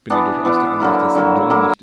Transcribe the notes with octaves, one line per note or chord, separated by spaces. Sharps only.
E3 B3 D4
E3 B3 D4
D3 F#3 A#3 E4
D3 F#3 A#3 E4
D3 F#3 A#3 E4